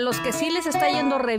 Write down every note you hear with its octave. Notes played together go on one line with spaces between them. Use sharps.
E3
E4
F#4
B3